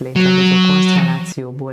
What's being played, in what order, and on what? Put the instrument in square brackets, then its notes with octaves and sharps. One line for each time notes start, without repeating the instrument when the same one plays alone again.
[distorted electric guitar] F#3